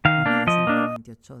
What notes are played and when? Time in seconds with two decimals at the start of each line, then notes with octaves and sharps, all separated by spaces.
0.05 D#3 F5
0.26 A#3 D4
0.47 F3 D#5
0.67 A#3 D4